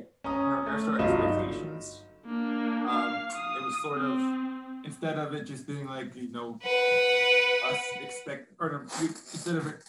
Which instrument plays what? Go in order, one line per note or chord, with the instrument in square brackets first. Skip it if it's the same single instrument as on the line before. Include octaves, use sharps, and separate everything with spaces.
[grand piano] C#4 A#5 D#6
A3
G1 F#3 D#4 F4 B5 E7
[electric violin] A#3 D4
F5
D#6
C4
[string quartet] B4 F#5